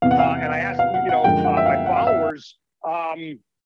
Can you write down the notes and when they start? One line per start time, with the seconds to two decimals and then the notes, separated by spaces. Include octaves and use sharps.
0.02 E2 C3 E3 F5
0.11 F#5
0.19 F5
0.79 F5
0.94 F#5
1.09 F#5
1.24 F#2 D3 F3 G#3 G5
1.44 F#5
1.57 E5
1.66 F5
1.86 F#5
1.96 F5
2.07 E5